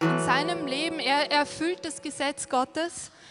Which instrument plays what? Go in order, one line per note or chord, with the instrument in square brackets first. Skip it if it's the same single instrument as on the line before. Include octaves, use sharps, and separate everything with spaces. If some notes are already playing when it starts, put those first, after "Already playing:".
[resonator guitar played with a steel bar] E3 F#3 A3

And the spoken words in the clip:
In seinem Leben, er, erfüllt das Gesetz Gottes,